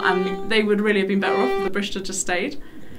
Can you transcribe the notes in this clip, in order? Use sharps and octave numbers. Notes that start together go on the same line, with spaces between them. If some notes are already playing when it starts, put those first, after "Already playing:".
Already playing: G4
G4